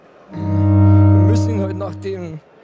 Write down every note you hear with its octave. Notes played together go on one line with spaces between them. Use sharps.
G2 D#4